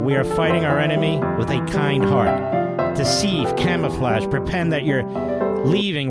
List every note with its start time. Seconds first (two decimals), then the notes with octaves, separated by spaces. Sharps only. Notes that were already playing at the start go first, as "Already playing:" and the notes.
Already playing: D3
0.11 A4
0.17 F3
0.31 A4
0.44 F2
0.50 C5 E5
0.69 E3 C5 E5
0.96 G3
1.22 F2
1.48 E3
1.74 G3
2.00 G2
2.21 F5
2.26 C3 E5 G5
2.52 F3 D5 F5
2.79 F2 C5 E5
3.05 C3 D5 F5
3.32 F3
3.39 A4
3.44 G4 B4
3.57 E2
3.84 E3
4.09 G3
4.36 F2
4.62 C3
4.88 G3
5.15 E2 E5
5.28 D5
5.40 G3 A4 C5
5.66 B2